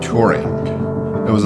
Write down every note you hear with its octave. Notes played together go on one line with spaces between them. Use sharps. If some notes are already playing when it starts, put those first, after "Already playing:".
Already playing: E2 C3
E1 A3
C3
F#1
F#2
F#2 A3
F#2
G2